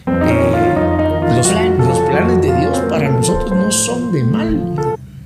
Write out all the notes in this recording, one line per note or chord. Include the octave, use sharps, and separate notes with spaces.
F2 C4
D#4
C#4
D#3
F4
F2 D#4
D#4
D#3
F4
F2 F#4
C#3 F3 A4
F2 F#4
C#3 F3 F4
C#4
C4
A2 A#3
A4
F3
C5
A2 C5
F3
A2
F3
A4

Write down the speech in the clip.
Eh, los, los, planes de Dios para nosotros no son de mal. No.